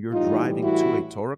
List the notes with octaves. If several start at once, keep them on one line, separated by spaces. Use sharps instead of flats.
A2 E3 G3 D#4 F4
E4 F#4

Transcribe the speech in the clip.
you're driving to a Torah